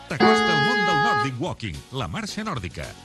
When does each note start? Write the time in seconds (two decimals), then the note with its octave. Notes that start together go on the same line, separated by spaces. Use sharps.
0.20 A3 F#4 G#4 A4 F#5